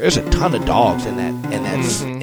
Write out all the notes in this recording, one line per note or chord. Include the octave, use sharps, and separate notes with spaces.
D3
F3
E3
C3
C3
C3
C3
B2
B2
D3
C3
G#3
F3
G#3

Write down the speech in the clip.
There's a ton of dogs in that in that mm-hmm.